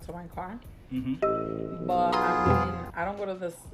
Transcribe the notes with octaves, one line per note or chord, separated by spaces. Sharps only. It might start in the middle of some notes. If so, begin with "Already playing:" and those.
A1 G4 D#5 E6
B1
B3 F4 G#4 A#5 C6 D#6
F2 B2 G3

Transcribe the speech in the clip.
to my car. Mm-hmm. But I mean, I don't go to this.